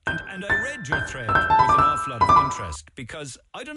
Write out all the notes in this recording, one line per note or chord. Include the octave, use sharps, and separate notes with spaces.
G6
A6
G6
E6
G6
A5
B5
D6
E6
B5
D6
B5